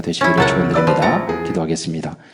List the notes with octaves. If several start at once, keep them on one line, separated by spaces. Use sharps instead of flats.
C#4 E4
C#2 F#3 A4 A#4 C#5 F#5
B4 D5 E6
F3
A#1 A#5 A6 C#7
E2 G#4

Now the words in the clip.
되시기를 축원드립니다. 기도하겠습니다.